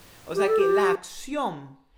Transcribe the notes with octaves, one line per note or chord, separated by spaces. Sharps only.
G4
A4
G4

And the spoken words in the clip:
O sea que la acción